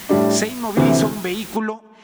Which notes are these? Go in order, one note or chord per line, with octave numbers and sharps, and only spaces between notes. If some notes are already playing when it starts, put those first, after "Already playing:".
A2 G3 D4
D2 C3 E3